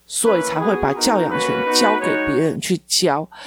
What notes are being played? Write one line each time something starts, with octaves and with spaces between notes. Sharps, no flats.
A#3 C#4 E4 B4
B3 F#4 G#4
B3 D#4 F#4 A#4
A#3 C#4 F#4 B4
B3 D#4 F#4
G#3 D#4 F#4 C#5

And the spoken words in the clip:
所以才会把教养权交给别人去教。